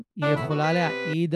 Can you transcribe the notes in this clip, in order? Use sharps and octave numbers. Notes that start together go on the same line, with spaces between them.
A2 D4
E4
B3
F#4
B3 B4
C3